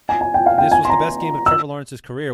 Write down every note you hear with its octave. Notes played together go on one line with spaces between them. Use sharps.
G#5
G#5
G5
F5
G5
G#5
C6
A#5
E6